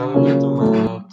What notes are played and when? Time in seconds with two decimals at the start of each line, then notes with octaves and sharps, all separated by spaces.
0.14 C#3 F#3 A#3 C#4 F4
0.61 A2 F#3 A3